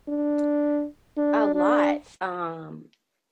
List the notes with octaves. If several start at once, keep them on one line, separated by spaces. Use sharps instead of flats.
D4
D4
D4